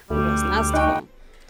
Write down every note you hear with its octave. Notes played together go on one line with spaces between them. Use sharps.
D2 G3 A3 F#4 A4
D#4 G5 C#6 F#6